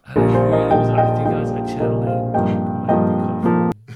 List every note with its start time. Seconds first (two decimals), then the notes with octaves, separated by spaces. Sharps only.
0.16 A#1 A#2 G3 A#4
0.34 C5
0.52 A#4 D#5
0.70 A#1 A#2 G3 D#5 G5
0.98 D#5 G5
1.25 A#1 A#2 G3 D#5 G5
1.80 A#1 A#2 G3 A#4 D#5
2.07 C5 F5
2.34 G2 F3 A#3 D#5 G5
2.88 G2 F3 A#3 D#5 G5
3.43 F3 A#3